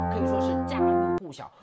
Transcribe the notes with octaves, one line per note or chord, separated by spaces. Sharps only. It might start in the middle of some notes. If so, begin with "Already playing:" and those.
Already playing: F2
C4
F4